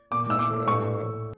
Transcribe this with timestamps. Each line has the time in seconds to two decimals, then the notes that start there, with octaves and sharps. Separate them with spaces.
0.11 A#2 D6
0.30 E4 E6
0.39 D6
0.49 A3
0.67 A2 C#6